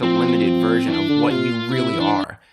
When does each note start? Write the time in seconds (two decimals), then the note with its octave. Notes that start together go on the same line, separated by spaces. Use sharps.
0.02 F3 C4
0.88 E3 D4
1.09 D3
1.30 C3 F4
1.51 A#2
1.72 C3 E4
1.93 E3
2.01 D4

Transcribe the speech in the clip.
a limited version of what you really are.